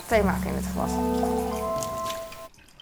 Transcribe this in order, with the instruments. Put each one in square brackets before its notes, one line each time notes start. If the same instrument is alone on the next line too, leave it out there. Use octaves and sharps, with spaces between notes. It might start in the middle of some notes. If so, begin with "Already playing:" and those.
[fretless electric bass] C#2 A2 F#3
[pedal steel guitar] A3 [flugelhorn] B3
[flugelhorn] E5 [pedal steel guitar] C6